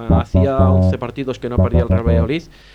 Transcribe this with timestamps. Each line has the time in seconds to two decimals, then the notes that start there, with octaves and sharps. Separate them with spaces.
0.10 E2 G2
0.34 F#2
0.59 F#2
1.58 F#2
1.74 E2
1.90 F#2
2.06 E2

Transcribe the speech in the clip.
Eh, hacía 11 partidos que no perdía el Real Valladolid.